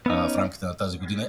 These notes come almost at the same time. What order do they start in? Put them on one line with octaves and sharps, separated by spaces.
B3 D#4 C#4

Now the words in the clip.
а, в рамките на тази година.